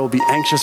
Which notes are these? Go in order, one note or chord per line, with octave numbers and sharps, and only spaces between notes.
A#5